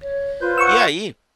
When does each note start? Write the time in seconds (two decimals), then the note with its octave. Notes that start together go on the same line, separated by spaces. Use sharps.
0.02 C#5
0.41 F4 B4 C5 G6
0.58 F#5 C#6 E6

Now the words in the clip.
E aí,